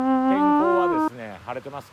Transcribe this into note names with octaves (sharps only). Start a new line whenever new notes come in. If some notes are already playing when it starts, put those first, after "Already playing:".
Already playing: C4
D4
F4
D#4